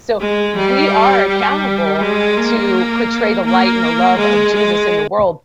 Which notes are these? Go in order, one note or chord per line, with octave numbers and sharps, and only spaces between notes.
G#3
G3
G3
G#3
A#3
A#3
G#3
G#3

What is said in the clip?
So we are accountable to portray the light and the love of Jesus in the world.